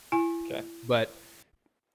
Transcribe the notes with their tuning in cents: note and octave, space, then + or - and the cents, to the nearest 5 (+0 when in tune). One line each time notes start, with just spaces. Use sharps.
E4 +30 G#5 +0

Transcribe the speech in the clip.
Okay. But